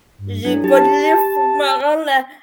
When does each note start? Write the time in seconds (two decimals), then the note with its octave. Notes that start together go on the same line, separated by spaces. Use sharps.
0.18 G2
0.45 F#3 D4 E4 A4
0.64 G4 A5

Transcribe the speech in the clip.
j'ai pas de livre pour me rendre à,